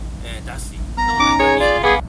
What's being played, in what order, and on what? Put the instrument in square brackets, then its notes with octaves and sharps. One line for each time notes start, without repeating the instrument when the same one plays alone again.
[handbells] B3 [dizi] A#5
[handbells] C#4 D#4 D7 [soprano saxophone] D6
[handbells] G#4 G#5 G#6 [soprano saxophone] C#5
[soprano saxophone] F4 [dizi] D5
[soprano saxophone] B3 [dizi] G#4 [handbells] F5 G#5 D6